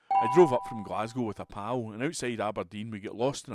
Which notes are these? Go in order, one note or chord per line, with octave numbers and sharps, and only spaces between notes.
G5 B5